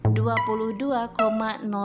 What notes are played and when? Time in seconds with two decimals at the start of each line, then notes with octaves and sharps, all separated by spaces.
0.05 A2
0.37 B5
1.19 E5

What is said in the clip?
22,08